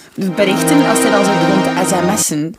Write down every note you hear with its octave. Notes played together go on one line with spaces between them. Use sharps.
E3 C4 D#4 A#4 G5
F#2 F3 D#4 D#6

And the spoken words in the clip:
berichten, als hij dan zo begon te sms'en.